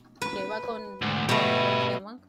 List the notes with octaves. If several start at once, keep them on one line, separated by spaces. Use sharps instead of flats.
B4
D2 G#2
B2 A3 G4 B4